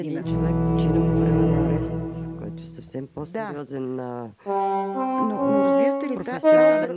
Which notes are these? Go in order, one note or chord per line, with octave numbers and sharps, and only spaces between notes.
B1 E3
G3
C4
C#4
D#4